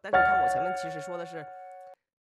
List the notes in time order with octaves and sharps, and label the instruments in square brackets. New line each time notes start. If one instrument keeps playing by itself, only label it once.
[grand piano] C#5 F#5 F6 A6